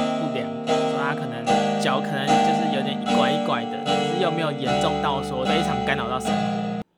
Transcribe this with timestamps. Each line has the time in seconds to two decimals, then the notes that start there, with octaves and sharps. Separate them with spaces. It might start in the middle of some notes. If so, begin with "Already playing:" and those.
Already playing: C3 D#3 A#3 D#4
0.67 C3 D#3 A#3 D#4
1.47 G#2 D#3 A#3 D4 G4
2.27 G#2 D#3 A#3 D4 G4
3.06 D3 G3 A#3
3.86 D3 G3 A#3
4.66 D2 D3 G3
5.45 D2 D3 G3
6.25 A#1 G#2 D#3